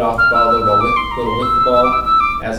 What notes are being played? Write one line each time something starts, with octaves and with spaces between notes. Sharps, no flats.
F6
E6
E6
E6
D6
C6
A#5
C6
E6
E6
D6
E6
E6
D6